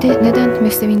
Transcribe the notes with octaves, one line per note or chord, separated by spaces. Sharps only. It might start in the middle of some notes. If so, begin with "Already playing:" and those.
Already playing: E2
A1 A4 C#5
E3
F#4 B4